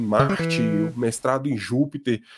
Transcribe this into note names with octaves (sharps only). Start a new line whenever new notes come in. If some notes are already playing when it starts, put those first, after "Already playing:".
C#3
G3
E3